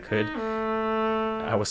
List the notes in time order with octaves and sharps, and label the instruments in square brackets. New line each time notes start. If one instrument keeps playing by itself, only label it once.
[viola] D#4
A3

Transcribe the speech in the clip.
could, I was